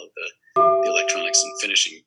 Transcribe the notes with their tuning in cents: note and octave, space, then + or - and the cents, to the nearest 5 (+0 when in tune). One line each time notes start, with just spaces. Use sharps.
G4 -30 E5 +35 D6 +30